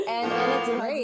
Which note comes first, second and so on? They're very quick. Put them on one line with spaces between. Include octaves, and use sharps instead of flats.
A2 F3 A#3 B3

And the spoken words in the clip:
and and it's has great.